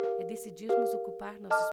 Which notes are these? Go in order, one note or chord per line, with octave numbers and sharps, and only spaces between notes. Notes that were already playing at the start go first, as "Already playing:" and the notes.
Already playing: G4 A#4 F5
G4 A#4 F5
A4 D#5 A5 D6 F6